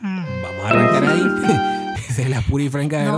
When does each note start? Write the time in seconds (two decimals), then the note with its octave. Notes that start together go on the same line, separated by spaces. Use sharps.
0.24 C5
0.71 G3 A#3 F4 G#4 D#5 E5 A#5
1.07 D#4 G4 F6
1.43 G5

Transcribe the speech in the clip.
Mm. Vamos a arrancar ahí. Esa es la pura y franca No verdad.